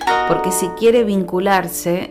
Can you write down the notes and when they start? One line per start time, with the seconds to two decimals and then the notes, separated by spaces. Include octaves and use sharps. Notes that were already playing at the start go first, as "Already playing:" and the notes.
0.01 G#5
0.07 F#4 A#4 D#5 A#5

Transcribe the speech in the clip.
porque si quiere vincularse